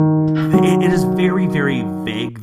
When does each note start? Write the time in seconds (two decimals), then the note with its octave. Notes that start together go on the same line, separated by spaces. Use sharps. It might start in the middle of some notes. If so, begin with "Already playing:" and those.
Already playing: D#3
0.53 F#3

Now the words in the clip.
it is very, very vague.